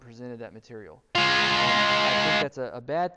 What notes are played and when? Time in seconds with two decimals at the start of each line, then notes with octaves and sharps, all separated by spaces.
1.15 G#3 F4